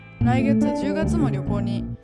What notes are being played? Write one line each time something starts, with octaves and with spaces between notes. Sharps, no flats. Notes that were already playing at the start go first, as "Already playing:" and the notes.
A#2
A3
D4
G3
D2
C#3
A#1